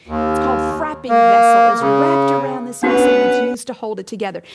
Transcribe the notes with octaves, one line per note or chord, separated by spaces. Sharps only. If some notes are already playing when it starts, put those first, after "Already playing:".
D#2
A#3
C#3
B3 C#4 D4 F#4 G4 B4 F#5